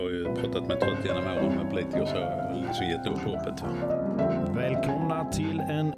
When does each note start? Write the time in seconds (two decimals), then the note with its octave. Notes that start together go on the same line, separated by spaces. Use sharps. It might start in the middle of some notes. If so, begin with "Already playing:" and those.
0.25 C2 A#2 F3 B4
0.70 C#5
0.82 G#1 F#2 C#3 C5
1.09 C#5
1.37 G2 E3 G3 C4 C#5
1.93 G2 D3 G3 B3 D#4 D#5
2.07 E5
2.22 F5
2.30 E5
2.39 F5
2.50 A#2 G3 C4 F4
2.68 G5
2.78 F#5
3.06 D#2 C#3 E3 G3 C4
3.34 E5
3.62 C#2 C#3 F3 A#3 C#4
3.82 D5
3.90 D#5
4.18 F2 D3 F3 A3 C4 E5
4.63 D#5
4.74 D2 C#3 F3 E5
4.89 G#5
5.02 G#5
5.10 G5
5.19 G#5
5.30 G1 G2 D#3 G3
5.58 G5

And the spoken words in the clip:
har ju pratat med trött genom åren med politiker så jag har liksom gett upp hoppet. Va? Välkomna till en